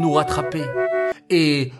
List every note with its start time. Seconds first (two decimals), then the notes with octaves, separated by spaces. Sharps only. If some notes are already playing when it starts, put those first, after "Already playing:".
Already playing: F#5
0.09 F#4
0.25 F#4
0.41 B4 E5
0.49 C#5
0.57 B4 D5
0.66 C#5
0.74 F#4 E5
0.90 F#4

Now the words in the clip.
nous rattraper, et